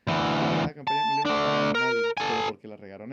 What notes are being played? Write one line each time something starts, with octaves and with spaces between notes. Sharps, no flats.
D2 E3
A5
A3 D4
A#4
A4 G#5